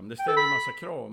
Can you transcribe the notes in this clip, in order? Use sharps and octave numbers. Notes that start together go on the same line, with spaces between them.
G5
A4
B5